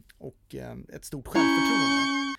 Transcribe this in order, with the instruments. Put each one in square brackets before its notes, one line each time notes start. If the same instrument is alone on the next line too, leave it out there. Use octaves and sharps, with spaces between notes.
[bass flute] C#4 [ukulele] E4 A#5 [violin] C#6 G6